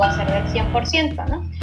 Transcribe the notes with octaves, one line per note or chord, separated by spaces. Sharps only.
B1 D3 E3 F4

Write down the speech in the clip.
va a ser del 100%, ¿no?